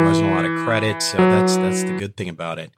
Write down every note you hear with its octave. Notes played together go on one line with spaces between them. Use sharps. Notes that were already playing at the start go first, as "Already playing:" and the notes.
Already playing: E3
F#3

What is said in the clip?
wasn't a lot of credit, so that's that's the good thing about it.